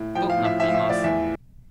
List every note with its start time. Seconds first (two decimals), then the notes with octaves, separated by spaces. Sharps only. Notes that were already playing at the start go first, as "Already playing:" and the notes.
Already playing: A2
0.15 F3 G5
0.30 F5
0.37 A2
0.45 E5
0.60 F3 E5
0.68 F5
0.74 E5
0.82 A2
0.89 D5
1.04 E2 E5